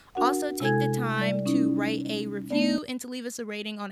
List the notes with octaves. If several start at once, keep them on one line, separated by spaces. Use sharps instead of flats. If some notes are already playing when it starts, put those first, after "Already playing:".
D4 F#4 A#4 F#5
C3 G#3 E4 A4 G#5 G#6
G3 D5
C#4 D#4 E4
A3 B3 D4 D5